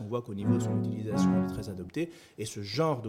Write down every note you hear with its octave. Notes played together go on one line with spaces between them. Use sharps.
A2 F#3 B3
F#2 C#3 F#3 C#4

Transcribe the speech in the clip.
On voit qu'au niveau de son utilisation, il est très adopté, et ce genre de